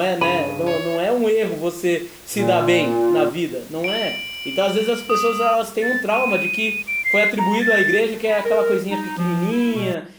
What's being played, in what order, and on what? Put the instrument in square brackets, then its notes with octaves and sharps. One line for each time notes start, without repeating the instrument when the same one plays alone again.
[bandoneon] G2 C#3 [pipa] B5 [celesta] D#7
[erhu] C#5
[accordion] A#2
[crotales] D7 F#7
D#6
[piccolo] A6
D#7
D7
C7
A#5
A6
[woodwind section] B5
A#4
D#4
F3
E4
B2